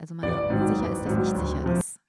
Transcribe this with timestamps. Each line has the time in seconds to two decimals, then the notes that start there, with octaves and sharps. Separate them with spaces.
0.23 A1 D5
0.50 G#2 D#3 F#3
0.79 A1
1.06 G#2 D#3 F#3
1.35 D2
1.63 C3 F3